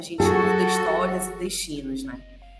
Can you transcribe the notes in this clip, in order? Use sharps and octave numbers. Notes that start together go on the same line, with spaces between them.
F#3 F#4 G#4 A4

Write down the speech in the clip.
gente muda histórias e destinos, né?